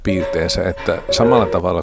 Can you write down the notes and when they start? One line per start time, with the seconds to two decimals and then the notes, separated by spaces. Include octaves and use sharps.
0.08 C#5
1.09 C#5
1.22 A#4
1.37 A#4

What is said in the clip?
piirteensä, että samalla tavalla